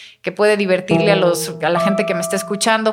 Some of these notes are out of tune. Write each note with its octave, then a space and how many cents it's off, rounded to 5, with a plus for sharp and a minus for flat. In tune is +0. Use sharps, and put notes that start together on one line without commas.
E3 +5 A#4 +0
F3 +0 E5 +0 D6 +0